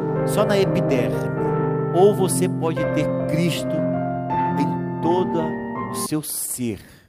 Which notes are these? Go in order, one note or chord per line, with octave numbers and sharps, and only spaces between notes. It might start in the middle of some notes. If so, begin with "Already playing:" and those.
Already playing: C3 D#3 G3 A4 A#4
C5
D5
C5
D5
C3 D#3 G3 D#5
D5
A#4
C3 D#3 G3 A4
C3 F3
C5
C3 F3 D5
D5
C3 F3 D#5
F5
C3 F3 A5
A#2 G3 A5
A#5
A#2 G3 C6